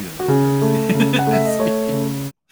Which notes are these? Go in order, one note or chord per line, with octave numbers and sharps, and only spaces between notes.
F#4
C#3 G#4
A3
C#3
F#5
A3
E5
D#5
A3 C#5
C#3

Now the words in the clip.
y deleitables. Sí, sí.